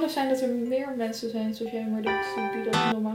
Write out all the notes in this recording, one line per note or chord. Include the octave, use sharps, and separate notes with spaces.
G4 G5 B5 A6
G5
E3 A3 B3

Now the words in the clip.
dus zijn dat er meer mensen zijn zoals jij, maar dat, die dat normaal